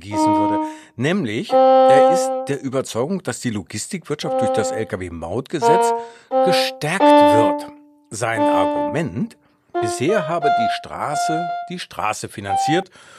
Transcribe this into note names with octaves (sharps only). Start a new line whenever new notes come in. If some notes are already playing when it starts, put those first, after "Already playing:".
D#4
C4
C4
A#3
C4
D4
D4
F4
D#5
F5
F5
G5